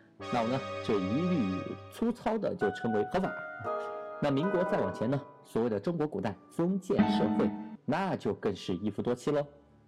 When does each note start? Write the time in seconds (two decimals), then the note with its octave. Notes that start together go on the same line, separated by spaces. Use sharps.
0.19 G2 G4 C#5 D#5 C#6 D#6
2.61 F#5
3.22 D#5 F5
3.64 A#3 G#4 D#5 G#5
4.39 D#4 B4
4.66 G3 A3
6.99 G#3 A3 D#4 F#5 A5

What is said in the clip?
那我呢这一律粗糙的就称为合法。那民国再往前呢，所谓的中国古代封建社会，那就更是一夫多妻喽。